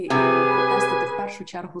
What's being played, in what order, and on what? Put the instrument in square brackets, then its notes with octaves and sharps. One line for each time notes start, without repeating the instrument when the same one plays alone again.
[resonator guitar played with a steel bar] C3 [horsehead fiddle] G#4 B4 [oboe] G#5